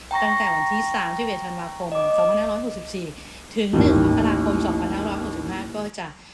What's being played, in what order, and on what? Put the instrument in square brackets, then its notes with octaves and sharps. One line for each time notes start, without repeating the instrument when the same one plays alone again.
[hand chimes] G5 A#5 C#6 A#6
D#5 D6
[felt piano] A1 D#2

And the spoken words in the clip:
ตั้งแต่วันที่3ที่เวธันวาคม 2564 ถึง 1 มกราคม 2565 ก็จะ